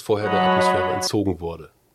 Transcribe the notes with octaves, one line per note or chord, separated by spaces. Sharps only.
F#3 C#5 D#5 F#5 A5 B5